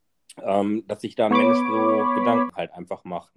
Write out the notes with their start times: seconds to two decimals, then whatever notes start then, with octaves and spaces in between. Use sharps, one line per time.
1.31 B3 C#5 B5 D6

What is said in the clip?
ähm, dass sich da ein Mensch so Gedanken halt einfach macht.